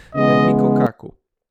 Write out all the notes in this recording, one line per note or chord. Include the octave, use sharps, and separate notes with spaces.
C#3 E3 G#3 B3 D#5